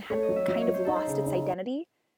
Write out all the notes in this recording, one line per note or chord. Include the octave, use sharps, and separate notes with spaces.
A3 C#5
D#5
F#3
E5
F#3 D#5
C#5
F#3
C5
D#4 A4
C5
C#3
D#4